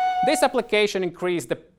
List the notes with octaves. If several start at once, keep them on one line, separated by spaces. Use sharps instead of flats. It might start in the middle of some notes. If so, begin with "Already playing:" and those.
Already playing: F#5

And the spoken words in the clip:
This application increased the